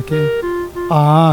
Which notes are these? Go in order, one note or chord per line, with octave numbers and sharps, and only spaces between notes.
A#4
F4
F4